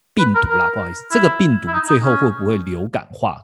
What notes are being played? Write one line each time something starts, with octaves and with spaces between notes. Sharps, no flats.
B4
A#4
A#4
E4
E4
D#4
D#4
C#4